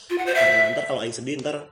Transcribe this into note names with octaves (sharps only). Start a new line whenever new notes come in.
F4
F#5
C5
E5